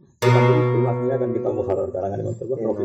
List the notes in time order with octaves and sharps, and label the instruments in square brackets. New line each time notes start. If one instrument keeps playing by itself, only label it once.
[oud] B2 A#3